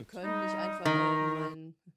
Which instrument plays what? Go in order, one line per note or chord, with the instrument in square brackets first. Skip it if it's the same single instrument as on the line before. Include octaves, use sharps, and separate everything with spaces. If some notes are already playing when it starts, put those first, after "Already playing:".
[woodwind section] G3 D#4
[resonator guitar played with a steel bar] D#3 [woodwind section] A#5